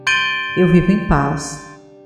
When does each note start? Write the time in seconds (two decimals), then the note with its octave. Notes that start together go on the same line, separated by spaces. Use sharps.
0.07 C6 G6 A6 D7 D#7 G7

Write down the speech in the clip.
Eu vivo em paz,